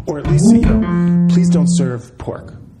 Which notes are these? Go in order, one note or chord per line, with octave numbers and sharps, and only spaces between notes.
D3
A#3
A3
F3